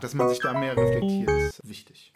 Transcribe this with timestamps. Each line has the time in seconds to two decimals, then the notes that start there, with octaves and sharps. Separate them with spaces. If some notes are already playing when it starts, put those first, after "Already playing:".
0.19 F#4 B4 D#5 C#6
0.40 D6 E6 G6 G#6
0.54 E5 B5
0.77 G#1 B2 A#4 C#5 A#6
1.02 G3
1.27 D2 G#4 G6 C#7